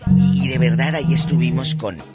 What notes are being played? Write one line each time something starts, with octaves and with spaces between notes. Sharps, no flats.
F#2 C#3 F#3
E3
E3
D#3
E3
D#3